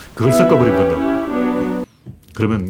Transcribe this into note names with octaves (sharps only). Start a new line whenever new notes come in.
E3 B3 E4 B4 E5
C#4 G4 B4
C#4 E4 G4
F#3 B3 D4